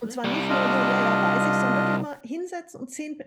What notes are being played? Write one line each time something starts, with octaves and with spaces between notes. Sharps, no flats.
C2 G3
D4 F4 D#5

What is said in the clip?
Und zwar nicht nur so, ja, ja, weiß ich, sondern wirklich mal hinsetzen und zehn,